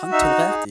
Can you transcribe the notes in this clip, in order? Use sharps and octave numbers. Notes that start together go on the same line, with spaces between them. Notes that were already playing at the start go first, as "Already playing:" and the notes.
Already playing: F#4
D#4 E5
G#4